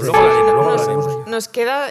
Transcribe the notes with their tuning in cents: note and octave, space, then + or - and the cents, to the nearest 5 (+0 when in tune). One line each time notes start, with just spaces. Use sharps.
A4 +0 G#5 +0 D6 +0